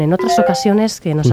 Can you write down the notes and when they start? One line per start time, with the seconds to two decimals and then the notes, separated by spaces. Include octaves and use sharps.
0.19 F#4
0.28 F5
0.38 C5
0.47 G5